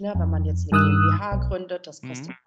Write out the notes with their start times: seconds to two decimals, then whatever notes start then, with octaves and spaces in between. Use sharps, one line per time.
0.15 F2
0.72 G2 D#3 D#6 E6 F#6
1.32 B1